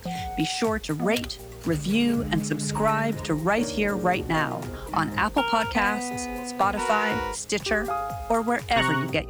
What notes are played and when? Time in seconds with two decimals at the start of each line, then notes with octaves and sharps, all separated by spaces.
0.06 F3 F#5
0.99 A#3 B3 D#5
1.62 D3 G#3
3.57 D#3 A#3 D4 C#5
3.90 A2 D4 G#4
4.18 B2
4.32 B3 D#4 F4 D#5
4.93 G#2
5.38 A#4
5.75 B3
6.77 F#4 A#4 B4
7.66 G4
7.88 F5 G#5 D#6
8.76 C3 A#5 C#6 F#6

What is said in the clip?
be sure to rate, review, and subscribe to Write Here, Write Now on Apple Podcasts, Spotify, Stitcher, or wherever you get